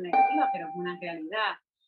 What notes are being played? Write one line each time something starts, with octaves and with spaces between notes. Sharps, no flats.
G5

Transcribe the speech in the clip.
negativa, pero es una realidad